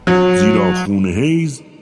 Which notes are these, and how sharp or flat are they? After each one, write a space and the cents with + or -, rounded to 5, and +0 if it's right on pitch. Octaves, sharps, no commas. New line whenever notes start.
F#3 -30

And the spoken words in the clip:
زیرا خون حیز